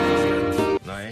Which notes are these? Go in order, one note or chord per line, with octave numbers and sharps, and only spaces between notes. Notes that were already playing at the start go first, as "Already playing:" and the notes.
Already playing: F2 D#3 G3 A#3 D4 F4
D#4 G4